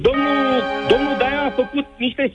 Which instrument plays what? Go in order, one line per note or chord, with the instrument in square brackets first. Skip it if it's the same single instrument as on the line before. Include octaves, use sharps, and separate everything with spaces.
[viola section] G#3 G5 [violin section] C#4 [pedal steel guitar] D#5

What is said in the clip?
Domnul, domnul Daia a făcut niște